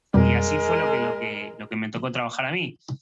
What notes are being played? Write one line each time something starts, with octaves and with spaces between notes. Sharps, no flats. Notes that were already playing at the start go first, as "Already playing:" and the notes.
F2 B2 G3 G#3 A#4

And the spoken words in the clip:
Y así fue lo que, lo que, lo que me tocó trabajar a mí.